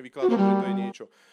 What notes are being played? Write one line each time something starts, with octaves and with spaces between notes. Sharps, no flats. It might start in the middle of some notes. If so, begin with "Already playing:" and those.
F#4
A#3
G3